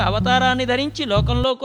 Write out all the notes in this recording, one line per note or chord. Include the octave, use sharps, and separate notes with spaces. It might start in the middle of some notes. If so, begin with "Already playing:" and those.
Already playing: G#1 G#2
F#3
C#2 B2 D#3